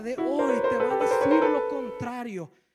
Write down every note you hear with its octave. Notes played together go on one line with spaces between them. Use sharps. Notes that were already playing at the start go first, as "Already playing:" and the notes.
E4 F#4
A#4 C5
B4 C#5
A#4 C5
A4 B4
G4 A4
A4 B4
A#4 C5
B4 C#5
A#4 C5
A4 B4